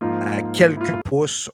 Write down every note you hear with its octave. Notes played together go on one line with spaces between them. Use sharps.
G#2 F3 A#3 D#4 F4
E4
F4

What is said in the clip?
à quelques pouces.